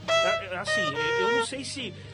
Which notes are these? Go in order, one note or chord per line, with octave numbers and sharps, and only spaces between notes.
E5
D#5
A#4